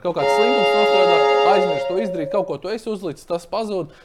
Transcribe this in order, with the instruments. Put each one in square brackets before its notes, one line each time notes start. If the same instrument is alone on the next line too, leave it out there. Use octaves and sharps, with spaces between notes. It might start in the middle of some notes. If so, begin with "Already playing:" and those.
[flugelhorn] G#4 [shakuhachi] C#5 [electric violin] F5 A#5